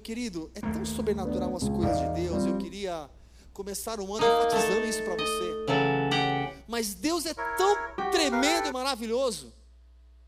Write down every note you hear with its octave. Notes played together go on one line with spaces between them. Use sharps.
D#2 A3 A#3
B3 D4
C#2
E2 A#2 E3 D#4 D5 F5
F3 G3 C4
A#3 D#4
A3 A4
D#5
C#3 E3 F#3 A4
G4 F#5 G5
E4 A#4 C#5
F#4 G4
A#4 B4 F5
A4 B4 G5